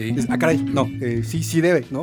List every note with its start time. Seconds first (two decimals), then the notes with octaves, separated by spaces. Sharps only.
0.09 B2 B3
0.19 A#3
0.29 B2 B3
0.51 A2 C#4
0.73 A2
0.93 A2
1.15 A2
1.36 A2